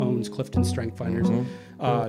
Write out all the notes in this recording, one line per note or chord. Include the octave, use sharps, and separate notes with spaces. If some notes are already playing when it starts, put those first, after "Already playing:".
Already playing: C#3 G#3 D#4 G#4
F#2 F#3 B3
G#2 F#3 B3
C#3 B3 G#4